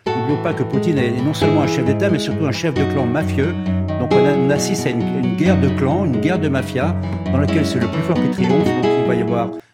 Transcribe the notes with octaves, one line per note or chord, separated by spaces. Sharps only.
A2 F#4 A4
E3
A2
G#3
A2
E3
G#2 E4 G#4
E3
G#2
G#3
G#2
E3
F#2 D#4 F#4
D#3
F#2
F#3
F#2
D#3
F#3 E4 G#4
F#3
B2
B2
F#3
F#3
F#2 D#4 F#4
C#3
F#2
G#3
F#2
C#3
F#2
E3
F#2
G#3 C#4 E4
F#2
A3 C#4
E3
F#3 B3 D#4
F#3
A4
E4 G#4
B2
D#4 F#4
B2 E4 G#4
F#3
F#3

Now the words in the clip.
N'oublions pas que Poutine est non seulement un chef d'État, mais surtout un chef de clan mafieux. Donc on, on assiste à une, une, guerre de clans, une guerre de mafia, dans laquelle c'est le plus fort qui triomphe. Donc il va y avoir